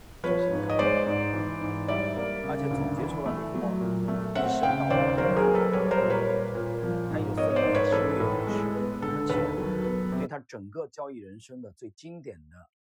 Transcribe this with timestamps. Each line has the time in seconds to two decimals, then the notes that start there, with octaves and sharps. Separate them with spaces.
0.24 F3 B4 C#5
0.51 G#2
0.70 D#5
0.78 G#3 C5 D5
1.06 G#2
1.33 E3
1.61 G#2
1.88 G3 D5 E5
2.16 A#3
2.44 C#3
2.71 D2
2.98 E3
3.26 A3
3.54 F#3
3.81 A#2
4.08 A3
4.35 C4 E5 F#5
4.63 C#3 F5 G5
4.90 D#2 C5 D5
5.18 F#3 A#4 C5
5.36 G#4 A#4
5.46 A#3
5.55 A4 B4
5.73 G3 B4 C#5
5.91 A#4 C5
6.00 A#2
6.10 B4 C#5
6.28 A#3
6.55 A#2
6.83 F3
7.10 G#2
7.38 A#3 C#5 D#5
7.50 C#5
7.56 C5 D5
7.65 G#2
7.74 B4 C#5
7.92 E3 A4 B4
8.20 A2
8.47 G#3
8.75 B3
9.02 D3 A4
9.30 D#2 A4 B4
9.57 F#3
9.85 B3
10.12 C3